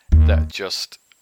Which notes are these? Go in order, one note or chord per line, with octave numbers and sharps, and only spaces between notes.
D#2